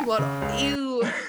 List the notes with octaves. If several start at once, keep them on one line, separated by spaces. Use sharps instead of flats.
C#3
C#2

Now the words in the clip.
Ti'n bod, yw